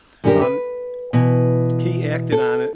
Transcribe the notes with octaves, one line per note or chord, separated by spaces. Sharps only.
F#2 D3 G3 E4 G4 A#4
B4
B2 E3
A4